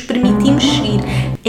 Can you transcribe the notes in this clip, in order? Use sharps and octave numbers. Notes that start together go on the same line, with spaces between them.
G3
C2 G#3
B2 B3
C4
C2 D4
B2
C2